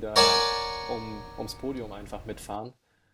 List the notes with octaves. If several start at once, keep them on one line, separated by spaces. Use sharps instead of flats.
A#4 C#5 D5 F#5 G#5 A5